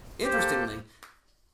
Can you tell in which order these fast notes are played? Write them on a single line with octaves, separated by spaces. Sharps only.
G4 C5 A#3 A4